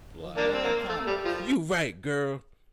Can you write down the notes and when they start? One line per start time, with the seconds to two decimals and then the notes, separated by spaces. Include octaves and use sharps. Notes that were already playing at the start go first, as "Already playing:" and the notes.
0.37 A#3 D4
0.54 C4
0.64 A#3
0.90 A3
1.07 G3
1.25 F3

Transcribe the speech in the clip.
Like, mad comments. you right, girl.